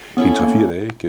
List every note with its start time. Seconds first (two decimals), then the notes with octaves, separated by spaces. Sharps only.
0.17 B3 C#4 E4 A4
0.39 A#3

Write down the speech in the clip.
i en 3-4 dage, ikke?